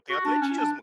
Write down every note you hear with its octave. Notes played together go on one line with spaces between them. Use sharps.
F#4
D4
C#4
D4